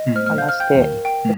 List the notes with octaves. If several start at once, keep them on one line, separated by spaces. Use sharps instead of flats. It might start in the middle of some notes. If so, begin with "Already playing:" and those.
Already playing: D#5
C5 F6
F6
F5 G6
F6
G5 G6
A#4
G5